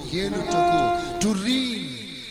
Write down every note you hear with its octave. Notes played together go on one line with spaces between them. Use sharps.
D3
G#3
A3
F4